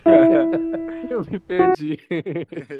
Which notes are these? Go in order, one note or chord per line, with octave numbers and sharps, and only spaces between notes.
E4
F#4